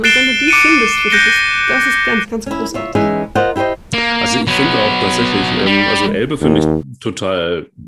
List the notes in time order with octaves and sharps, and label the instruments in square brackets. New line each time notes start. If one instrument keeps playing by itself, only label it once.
[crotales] F#6 A6 C7 D7 E7 G7
D6 C#7 D#7
F#6 G6 A#6 C#7 G7
[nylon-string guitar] C#4 E4
F4 C#5 E5
E3 G#3 C#4 D#4 G#4 E5
F4 A#4 C5 D#5 F#5
E4 G4 A#4 C5 D#5
[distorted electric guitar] A#3
F#3 B3
G3
[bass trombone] D#2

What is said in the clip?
Und wenn du die findest für dich, ist, das ist ganz, ganz großartig. Also ich finde auch tatsächlich, ähm, also Elbe finde ich total,